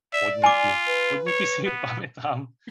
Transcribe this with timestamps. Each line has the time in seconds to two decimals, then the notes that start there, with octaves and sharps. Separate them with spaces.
0.13 D5 E5
0.44 F4 G#5 D6
0.87 B4
1.27 C#5
1.66 B3